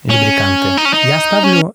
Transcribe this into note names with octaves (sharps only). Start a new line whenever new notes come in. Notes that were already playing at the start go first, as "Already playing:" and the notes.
C#4
D#4
C#4
D#4
C#4